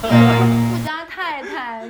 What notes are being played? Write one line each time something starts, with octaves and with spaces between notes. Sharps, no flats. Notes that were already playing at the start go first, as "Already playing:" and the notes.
A#2 A#3